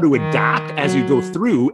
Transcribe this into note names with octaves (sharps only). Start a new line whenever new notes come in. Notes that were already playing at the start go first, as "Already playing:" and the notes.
D#3
F#3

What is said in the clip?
to adapt as you go through